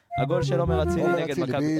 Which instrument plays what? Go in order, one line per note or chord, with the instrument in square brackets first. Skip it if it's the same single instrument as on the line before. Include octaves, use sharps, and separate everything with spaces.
[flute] F5
[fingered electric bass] C#3
[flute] B4
[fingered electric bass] C#3
[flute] G4
[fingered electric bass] E2 [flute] F#4
[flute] F4
[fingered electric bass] F#3
[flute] F4